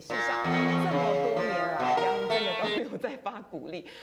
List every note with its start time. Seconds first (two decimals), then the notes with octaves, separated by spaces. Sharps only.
0.10 A#2
0.44 E2
0.91 C#3
1.36 F3
1.80 B2
1.97 A#4
2.30 A3
2.63 G#3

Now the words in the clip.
事实上，这么多年来，阳明真的都没有再发股利。